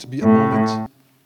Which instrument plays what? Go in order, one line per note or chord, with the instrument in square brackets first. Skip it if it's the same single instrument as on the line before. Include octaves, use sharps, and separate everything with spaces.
[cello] A2